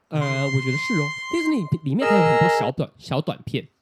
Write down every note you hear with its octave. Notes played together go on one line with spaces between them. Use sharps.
C6
G#4 A#4 D#5 E6